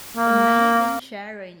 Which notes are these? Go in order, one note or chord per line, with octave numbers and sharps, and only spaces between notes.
A#3